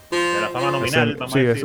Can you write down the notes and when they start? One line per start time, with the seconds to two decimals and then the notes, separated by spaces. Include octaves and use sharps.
0.12 F3
0.57 F3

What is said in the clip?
de la fama nominal, ese- vamos sí, a decir.